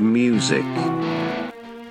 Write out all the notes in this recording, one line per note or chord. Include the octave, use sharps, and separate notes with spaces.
C3
E3 F#4
A3 B3 E4